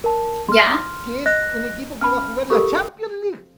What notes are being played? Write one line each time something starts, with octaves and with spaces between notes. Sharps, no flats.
A#4 A5
C6 F6
D#5 F#6 A#6
C#4 A5 B5 F6
F4 G4 A4 A#4 C#6